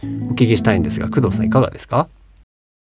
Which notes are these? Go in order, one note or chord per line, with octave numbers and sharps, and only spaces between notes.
A1 A2 C#4
B3
B3
A1 A2 A3
A1 A2 G3
A3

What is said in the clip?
お聞きしたいんですが工藤さんいかがですか？